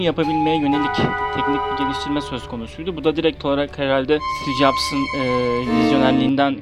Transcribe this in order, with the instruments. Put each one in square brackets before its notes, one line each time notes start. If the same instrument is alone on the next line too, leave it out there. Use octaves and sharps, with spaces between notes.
[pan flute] G#5
[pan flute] G#4 [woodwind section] F#5 G5 B5
[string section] C6 C#7
[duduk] A#3 [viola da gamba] D#4 A4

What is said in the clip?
yapabilmeye yönelik teknik bir geliştirme söz konusuydu. Bu da direkt olarak herhalde Steve Jobs'ın e, vizyonerliğinden